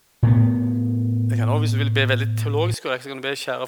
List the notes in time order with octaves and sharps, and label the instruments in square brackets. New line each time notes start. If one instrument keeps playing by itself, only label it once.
[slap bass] A2 B3